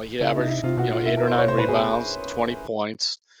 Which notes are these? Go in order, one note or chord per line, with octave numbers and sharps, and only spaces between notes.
C#3 E4
D#4
C3
E4
C3 F4
B2 F#4
A#2 F4
B2 E4
A#4
C5
C#5
C3 C5
B2
A#2 B4
B2 G#4